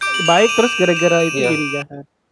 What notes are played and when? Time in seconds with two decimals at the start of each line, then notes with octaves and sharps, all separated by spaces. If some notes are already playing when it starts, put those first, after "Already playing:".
0.01 D6 G6 D7
0.14 F#7
0.26 F7
0.37 E7
0.49 D#7
0.97 E7
1.10 E7
1.20 D#7
1.44 D7